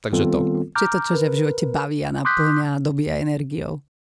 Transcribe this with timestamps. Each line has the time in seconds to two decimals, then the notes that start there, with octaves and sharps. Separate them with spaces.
0.13 D#3 G3 B3 C4 F4 A4
0.75 A#5 D6 F6 G6
1.14 A#4 B4
2.25 C6 D6 D#6 F#6 G6 B6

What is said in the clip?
Takže to. Či to, čo že v živote baví a naplňa, dobíja energiou?